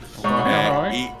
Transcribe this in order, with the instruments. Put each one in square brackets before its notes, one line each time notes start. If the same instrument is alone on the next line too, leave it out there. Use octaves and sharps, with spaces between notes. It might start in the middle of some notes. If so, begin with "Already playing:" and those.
[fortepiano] G#2 [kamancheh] F#4 B5 [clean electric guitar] C#5